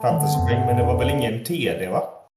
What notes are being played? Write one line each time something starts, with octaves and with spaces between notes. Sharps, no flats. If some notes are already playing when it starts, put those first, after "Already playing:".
Already playing: A3
E3 B3
D3
C4
F2
G#2 B3
A3
G#2
F2 D3
F2